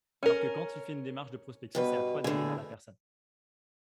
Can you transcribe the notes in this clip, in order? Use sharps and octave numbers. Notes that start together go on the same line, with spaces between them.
C#4 A#4
G2 B2 B4
A2 D3 G#4